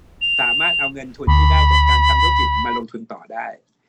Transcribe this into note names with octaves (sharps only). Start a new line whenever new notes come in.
F7
D2 B5